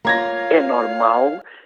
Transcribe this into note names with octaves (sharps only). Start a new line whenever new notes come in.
A#3 F4 C#5 F5 A#5 G#6 A#6